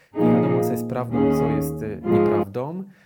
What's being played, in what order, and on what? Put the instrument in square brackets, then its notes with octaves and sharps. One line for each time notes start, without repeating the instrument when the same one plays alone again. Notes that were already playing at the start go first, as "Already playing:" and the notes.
[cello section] A#2 F3 A#3 D#4 G#4
D#2 D#3 C#4 G#4
G#2 F3 G#3 F4 G#4